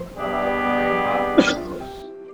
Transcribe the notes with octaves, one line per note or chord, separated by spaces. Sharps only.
B2 G3 B3 D4 G4 G#4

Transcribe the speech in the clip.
antara PH terus